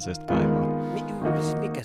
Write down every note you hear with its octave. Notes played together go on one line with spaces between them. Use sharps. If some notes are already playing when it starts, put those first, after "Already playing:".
Already playing: D#3 F4
D#3 G#3 B3 F4
D#3 A#3 D#4 F#4